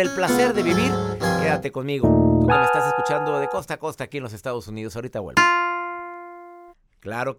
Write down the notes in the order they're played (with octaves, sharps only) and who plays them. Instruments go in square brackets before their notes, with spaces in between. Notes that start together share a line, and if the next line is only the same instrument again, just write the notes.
[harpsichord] C#4
C#2 A3 B3 F4 F#5
B2 A3
D2 G#2 F#3 A3 A4
C2 G2 D#3 F3 G#5 C6
[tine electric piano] D#2 A#2 A3 D#4
B4 F#5 G#5 A5 D#6 F6
[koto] F4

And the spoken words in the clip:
el placer de vivir. Quédate conmigo. Tú que me estás escuchando de costa a costa aquí en los Estados Unidos, ahorita vuelvo. Claro